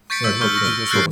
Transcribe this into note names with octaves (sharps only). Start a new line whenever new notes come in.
C#6 G6 A6 B6 C#7 D7
E6 G6 B6
C#6 F6 G6 G7
C#6 F6 A#6
D7
E6 F#6 G6 A6 C7 D7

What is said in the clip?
Tak, znowu tak, tak, dziwne przyjemnie.